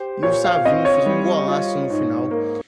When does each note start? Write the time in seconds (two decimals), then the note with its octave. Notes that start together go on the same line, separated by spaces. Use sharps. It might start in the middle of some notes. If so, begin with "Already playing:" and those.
Already playing: G4 C5
0.23 A#2 C#5
0.45 F5
0.65 C4 D#5
0.85 C#5
1.06 G3
1.48 F4
1.90 G#2
2.31 A#3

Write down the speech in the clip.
e o Savinho fez um golaço no final.